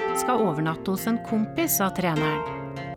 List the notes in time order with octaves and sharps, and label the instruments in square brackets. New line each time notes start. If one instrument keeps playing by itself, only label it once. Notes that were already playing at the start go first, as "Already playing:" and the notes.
Already playing: [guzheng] F3 [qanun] G4 A4
[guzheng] C4
A3
A#2
F3
C#3
F3
D4
[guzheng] A3 [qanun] A#4 C5
[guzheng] C#3
F3